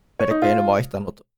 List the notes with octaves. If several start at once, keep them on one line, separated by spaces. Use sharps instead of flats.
C#5
D#4
F4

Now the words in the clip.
melkein vaihtanut